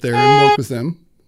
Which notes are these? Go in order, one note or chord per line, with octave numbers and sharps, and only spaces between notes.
G#4